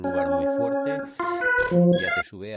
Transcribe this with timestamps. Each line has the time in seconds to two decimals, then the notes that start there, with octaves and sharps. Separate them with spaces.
0.04 C#4
1.20 F4
1.41 B4
1.71 F3
1.93 G#6
2.07 F5